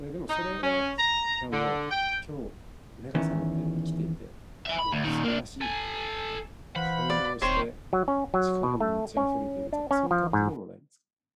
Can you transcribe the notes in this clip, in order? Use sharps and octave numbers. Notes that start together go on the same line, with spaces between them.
D#4
C#4
A#5
D3
G5
E2 D#3 E3 C#4
E5 G#5
B5
D2
A#2 D#3
A#3 D4
A4 G#5
E3 C5 F5 F#5 B5
D5
D#1 D#3 C4 C5 C#5 C6
F#3
C#4
F#3
B2
A3
C#4
D4
C#4
F3
G#2